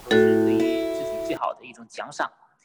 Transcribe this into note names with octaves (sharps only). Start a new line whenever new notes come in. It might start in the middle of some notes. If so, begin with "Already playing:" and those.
A2 F#4 A4
E4